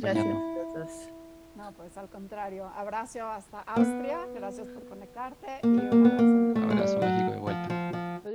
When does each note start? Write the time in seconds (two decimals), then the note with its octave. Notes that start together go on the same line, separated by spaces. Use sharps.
0.15 E4
3.76 A#3
3.80 B3
5.63 A#3
5.77 B3
5.92 A#3
6.05 B3
6.19 A#3
6.55 A3
6.70 G#3
6.79 G3
7.02 F#3
7.47 F3
7.70 F3
7.93 F3